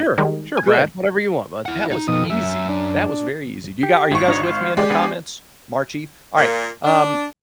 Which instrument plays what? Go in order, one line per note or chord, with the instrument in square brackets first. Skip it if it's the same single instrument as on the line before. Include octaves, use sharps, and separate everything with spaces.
[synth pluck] D#3 G3 G#3
G#5
[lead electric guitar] E4 F#5
D#4
[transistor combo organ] B2 D#4 D#6 [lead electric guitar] F3 A4
[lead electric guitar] F#2 [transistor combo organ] E5
[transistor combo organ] D4
[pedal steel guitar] G4
[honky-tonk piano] G#1 C#6
[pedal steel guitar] D4 D#4 C#5
C5 F5
[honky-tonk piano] G#3 G4 D5
[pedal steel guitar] B3 D4 G#4
[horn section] A#2
D4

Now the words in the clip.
Sure. Sure, Brad. Good. Whatever you want, bud. That yeah. was easy. That was very easy. Do you got are you guys with me in the comments? March Eve. All right. Um,